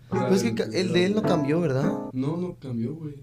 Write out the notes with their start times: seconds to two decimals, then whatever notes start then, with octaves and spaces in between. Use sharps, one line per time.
0.12 F#3 G3 F#4 G#4
1.23 D3 A3 C4 E4 A4
1.82 G#3 A#3 C4 D4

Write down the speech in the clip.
O sea, Pues es que el de él no cambió, ¿verdad? No, no cambió, güey.